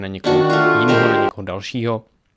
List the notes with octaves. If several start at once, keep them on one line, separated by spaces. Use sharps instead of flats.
D#3 D4 F#4
A3 F4
G#3 G4 A#4 C5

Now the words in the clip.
na někoho jiného, na někoho dalšího